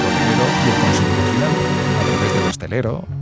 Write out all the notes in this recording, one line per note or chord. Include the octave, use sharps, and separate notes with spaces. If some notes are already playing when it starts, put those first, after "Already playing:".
Already playing: D#3 F#3 A#3 D4 G5 A5
A#5
B5
G2 D3 F#3 B3 A#5
A#5
D6